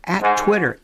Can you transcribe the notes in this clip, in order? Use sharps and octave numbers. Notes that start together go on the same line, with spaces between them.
G#2